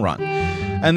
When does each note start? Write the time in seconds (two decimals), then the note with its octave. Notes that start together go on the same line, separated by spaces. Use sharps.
0.18 D#3 G4
0.40 F2 F3
0.61 G2 G3